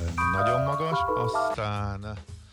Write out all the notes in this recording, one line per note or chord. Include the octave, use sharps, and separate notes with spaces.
B5 C#6 D#6 G6 D7
D5 E5 F5 D#6 F6
C#6
G4 F5 B5 C#6 F6
D#4 G4 A4 B4 B5 C#6
E5 F5 A5 D6 F6